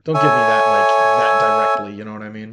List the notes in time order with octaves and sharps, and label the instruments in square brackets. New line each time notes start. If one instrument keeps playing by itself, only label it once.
[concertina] A4 C#5 E5 G#5